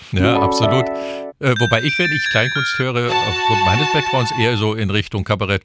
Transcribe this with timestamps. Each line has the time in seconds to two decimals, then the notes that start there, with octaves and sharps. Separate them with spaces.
0.20 C#4 F#4
0.34 A4 D5 B5
0.63 D5 E5 F#5
1.56 G6
1.88 D7
2.05 A6
2.26 G#6
2.56 F6
3.05 F#4 A5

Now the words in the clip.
Ja, absolut. Äh, wobei ich, wenn ich Kleinkunst höre, aufgrund meines Backgrounds eher so in Richtung Kabarett,